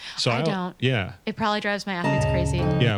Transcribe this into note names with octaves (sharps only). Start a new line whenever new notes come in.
C#3 D#5 A5 A#5
D2 G2 A#2
F2 D#4